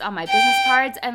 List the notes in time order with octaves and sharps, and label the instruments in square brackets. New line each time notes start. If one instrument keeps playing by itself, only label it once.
[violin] G5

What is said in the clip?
on my business cards, and